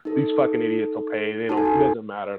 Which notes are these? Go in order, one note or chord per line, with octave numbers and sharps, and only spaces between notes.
D#4 A4
D#4 F#4 A4 A5
G#5
A5